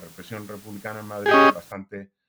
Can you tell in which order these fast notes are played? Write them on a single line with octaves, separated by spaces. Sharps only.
G#4 G4 D#5 C#4